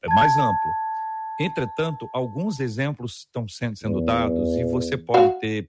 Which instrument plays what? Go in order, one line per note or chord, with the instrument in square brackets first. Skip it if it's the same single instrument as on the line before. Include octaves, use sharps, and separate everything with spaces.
[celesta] A5 G#6
[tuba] E2
[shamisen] F#4 F5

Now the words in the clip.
é, mais amplo. Entretanto, alguns exemplos estão sendo, sendo dados e você pode ter